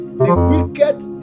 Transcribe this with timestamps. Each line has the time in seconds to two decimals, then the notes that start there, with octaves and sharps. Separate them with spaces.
0.20 C3
0.28 F3
0.35 F2